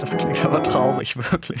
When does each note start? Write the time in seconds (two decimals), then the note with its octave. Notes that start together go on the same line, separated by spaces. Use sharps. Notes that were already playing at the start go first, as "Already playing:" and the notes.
Already playing: G#2 G#3 C#4 F#4 G#4
0.11 E3 G#4
0.31 C#4
0.38 E4
0.50 G#2 E4
0.64 F#4
0.71 G#3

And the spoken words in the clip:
Das klingt aber traurig, wirklich.